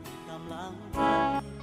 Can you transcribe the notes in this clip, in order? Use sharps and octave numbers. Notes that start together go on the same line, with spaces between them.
A1 C#4 E4